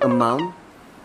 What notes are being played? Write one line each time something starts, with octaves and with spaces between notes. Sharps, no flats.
C#5
C5
D6
D#6
A#5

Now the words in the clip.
amount